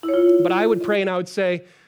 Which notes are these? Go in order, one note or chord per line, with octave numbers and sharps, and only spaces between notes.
E4
C#5
F4